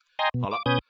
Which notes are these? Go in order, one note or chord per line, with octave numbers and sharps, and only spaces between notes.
D#5 G5 G#5 A#5 C6
B2
D6
B2 C#4 B4 G#5 D#6 G6